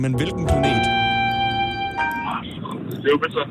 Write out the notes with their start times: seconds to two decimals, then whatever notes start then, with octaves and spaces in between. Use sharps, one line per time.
0.13 D1
0.46 D1 E5 F#5
0.64 A#1 G5
1.98 A#5 G6 D7